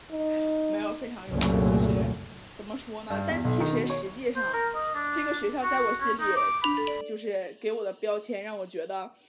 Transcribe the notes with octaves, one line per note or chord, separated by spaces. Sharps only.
D#4
C2 F#2 A#2 C#3 F#3 A3
G2
E2
B1
D#3
B2
C#5
C5
A#4
D#5
D4
F#4
C#4
D#4
D6
B5